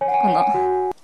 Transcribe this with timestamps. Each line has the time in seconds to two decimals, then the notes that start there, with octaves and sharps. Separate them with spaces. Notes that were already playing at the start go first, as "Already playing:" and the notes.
0.01 C#5 G#5
0.08 F#5
0.14 G#5
0.27 C#5 F#5
0.40 G#5
0.54 F#4